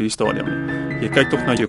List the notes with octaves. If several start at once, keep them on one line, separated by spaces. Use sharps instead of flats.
C#2 A6
C#3 E3 G6
C#2 A6
C#3 E3 B6
E2 B6
A6
B2 F#3 G6
A6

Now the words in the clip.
hierdie stadium nie. Jy kyk tog na jou